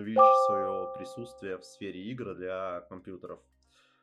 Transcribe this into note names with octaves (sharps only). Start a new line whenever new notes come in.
C5 G5 D6